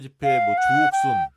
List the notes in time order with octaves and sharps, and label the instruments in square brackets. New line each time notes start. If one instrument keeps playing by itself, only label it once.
[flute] F5
F#5
G5